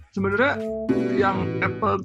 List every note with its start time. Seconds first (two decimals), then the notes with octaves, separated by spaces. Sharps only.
0.54 A3
0.89 B2 G3
1.28 A1